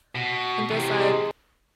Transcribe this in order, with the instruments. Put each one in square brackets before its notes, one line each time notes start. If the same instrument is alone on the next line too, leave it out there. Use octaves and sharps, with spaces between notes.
[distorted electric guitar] B2
C3 E3
[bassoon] G#3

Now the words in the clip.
Und deshalb.